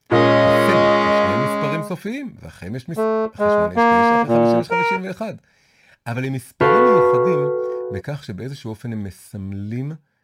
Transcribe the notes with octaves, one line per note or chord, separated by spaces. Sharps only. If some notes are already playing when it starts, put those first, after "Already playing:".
A#2 G#3 C#4 D#5
A3
G#3
A#3
A#2
A#4
F#4 A4 B4 F5 G5 C#6